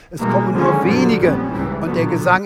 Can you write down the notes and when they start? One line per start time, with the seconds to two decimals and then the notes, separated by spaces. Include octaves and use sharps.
0.19 B2 E3 G3 G#3 A#3
0.51 D3 D#3 F3 G#3 C#4
0.81 G2 B2 D3 F3 F#3
1.21 A#1 F2 G3 B3 C#4
1.49 C#2 G#2 E3 G3
1.83 B1 A#2 D3 F#3 B3